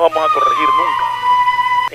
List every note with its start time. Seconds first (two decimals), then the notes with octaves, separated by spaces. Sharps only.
0.12 D#6
0.29 D#6
0.34 D6
0.56 C6
0.79 B5
0.85 A#5
0.93 B5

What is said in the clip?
vamos a corregir nunca. La